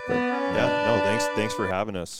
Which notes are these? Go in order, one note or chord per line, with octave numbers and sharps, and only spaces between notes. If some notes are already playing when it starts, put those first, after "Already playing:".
Already playing: B4 D5
B3
C#4
D4